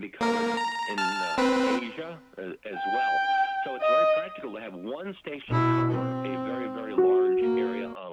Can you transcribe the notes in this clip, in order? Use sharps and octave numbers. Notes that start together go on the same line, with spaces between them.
A#3 A#4
A#5
A5 F6
C4 B4
G5
D#5
B2 E4
C4
F#4
A#3